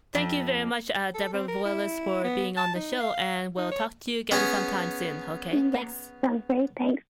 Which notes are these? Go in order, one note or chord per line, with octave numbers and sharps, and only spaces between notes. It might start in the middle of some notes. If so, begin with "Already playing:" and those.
F2
A4
C4
A#4
E4
B3
A5
D#4
F5
D#4
C#5
B3 C#4 G#4